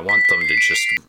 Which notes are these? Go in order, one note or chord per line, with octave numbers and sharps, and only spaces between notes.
B6
B6
C7
D7
F7